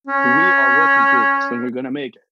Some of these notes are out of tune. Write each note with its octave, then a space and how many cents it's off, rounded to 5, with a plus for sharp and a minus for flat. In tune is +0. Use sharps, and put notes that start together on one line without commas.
C#4 -5